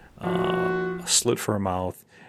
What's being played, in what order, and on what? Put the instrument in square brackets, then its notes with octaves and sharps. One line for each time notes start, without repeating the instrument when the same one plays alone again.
[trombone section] D#2 F4 F#4 [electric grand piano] F3